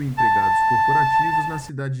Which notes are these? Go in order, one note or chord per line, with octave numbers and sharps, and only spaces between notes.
A5
A5